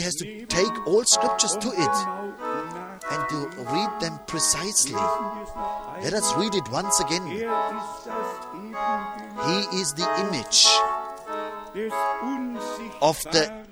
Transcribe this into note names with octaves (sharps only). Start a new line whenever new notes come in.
G#3 D#4 F#4
F#3 A3 C#4
C#4 F#4 B4
B3 D#4 A4
D#4 F#4 B4 E5
F#3 A3 C#4 G#4
G#3 D#4 F#4
A3 E4 G#4
G#3 C#4 E4
B3 E4 G#4
C#4 E4 G#4
G#3 C#4 E4 A4
F#3 B3 E4 A4
G#3 C#4 G#4 C#5
B3 E4 G#4 B4
A3 D#4 G#4 D#5
A3 C#4 F#4 A4
G#3 D#4 A4
C#4 E4 G#4 C#5
G#3 B3 D#4